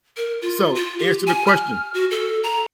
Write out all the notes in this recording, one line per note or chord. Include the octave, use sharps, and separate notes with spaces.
A#4
F4
F4
G4
G#5
F6
F#4
A4
A#5